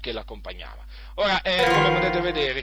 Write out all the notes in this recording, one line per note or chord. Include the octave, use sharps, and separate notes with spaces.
D#3 F3 A#3 B3 F4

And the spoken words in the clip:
che l'accompagnava. Ora, eh, come potete vedere